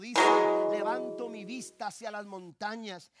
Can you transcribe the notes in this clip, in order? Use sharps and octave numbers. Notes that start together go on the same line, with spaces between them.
E3 F#3 G#3